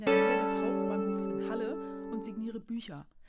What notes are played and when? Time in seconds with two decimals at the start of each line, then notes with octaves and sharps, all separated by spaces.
0.07 G3 C#4 A4 E6